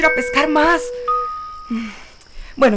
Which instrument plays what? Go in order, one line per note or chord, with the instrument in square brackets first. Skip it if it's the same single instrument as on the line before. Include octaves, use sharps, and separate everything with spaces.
[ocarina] B4 [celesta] G6 C#7
[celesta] D#6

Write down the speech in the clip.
ir a pescar más. Bueno,